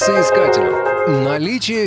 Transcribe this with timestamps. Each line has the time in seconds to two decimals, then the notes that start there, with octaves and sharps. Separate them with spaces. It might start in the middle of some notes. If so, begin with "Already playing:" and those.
0.01 C5 D#5
0.16 G#4 C5
0.31 G#4 C5
0.47 F#4 A#4
0.62 C5
0.73 A#4
0.85 G#4 C5